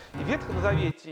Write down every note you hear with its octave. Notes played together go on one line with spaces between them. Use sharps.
F#1 B1
B1 F2
C3 D#3